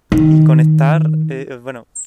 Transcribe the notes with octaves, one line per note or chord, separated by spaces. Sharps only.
D#3